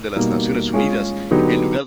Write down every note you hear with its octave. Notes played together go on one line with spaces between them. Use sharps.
B2 G3 A#3 D#4
G#3 C#4 F4 G#4
D3 F#3 B3 D#4 G4